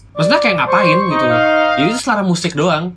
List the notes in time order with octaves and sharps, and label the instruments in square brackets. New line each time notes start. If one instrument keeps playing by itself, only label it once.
[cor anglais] D5
[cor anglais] C5 [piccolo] C#6
[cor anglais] D#4
[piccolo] F5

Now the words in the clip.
Maksudnya kayak ngapain gitu loh? Ya itu selera musik doang.